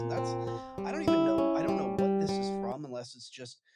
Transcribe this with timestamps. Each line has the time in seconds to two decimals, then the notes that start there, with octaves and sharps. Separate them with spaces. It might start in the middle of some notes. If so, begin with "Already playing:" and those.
Already playing: A#2
0.17 C4
0.47 C4
0.78 G3
1.08 E4
1.38 C#4
1.68 G3
1.99 G3
2.29 G3